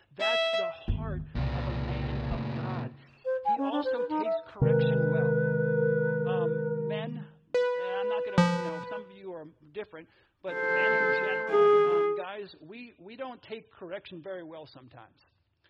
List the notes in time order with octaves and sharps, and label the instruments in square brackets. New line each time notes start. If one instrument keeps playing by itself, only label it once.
[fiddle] E5
[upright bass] G1 D#2
[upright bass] C2 [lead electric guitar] A#2 C#3
[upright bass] A3
[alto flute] C5
G#5
C#4
D4
C5
B4
D#4
E5
[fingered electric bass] C3 D#3 G#3 [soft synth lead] A#4 [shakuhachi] B4
[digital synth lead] B4
[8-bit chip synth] F3
[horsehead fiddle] A4 C5
G#4